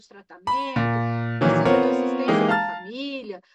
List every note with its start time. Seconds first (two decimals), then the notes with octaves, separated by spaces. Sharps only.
0.47 B5
0.76 A#2
1.41 A#2 D#3 E3 F#3
1.65 B3 C4 F4 A#4 C#5 F#5
2.28 E3 G#3 A#3 D#4 G4
2.48 F5 A5 A#5 F6 A6